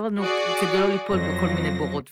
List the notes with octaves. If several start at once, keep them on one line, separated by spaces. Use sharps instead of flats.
F#4 G#4 D5
F2 F3 F#3 A#6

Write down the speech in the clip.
לנו כדי לא ליפול בכל מיני בורות.